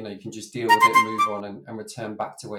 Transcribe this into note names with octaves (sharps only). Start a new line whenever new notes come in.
A#5
C6
C6
D6